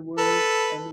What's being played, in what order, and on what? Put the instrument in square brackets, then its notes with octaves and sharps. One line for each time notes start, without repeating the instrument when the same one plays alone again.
[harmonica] A4 B4